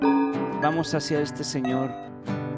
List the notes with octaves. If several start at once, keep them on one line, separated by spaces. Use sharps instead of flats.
C#4 A4 A#5
G#6
F5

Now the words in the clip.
Vamos hacia este Señor.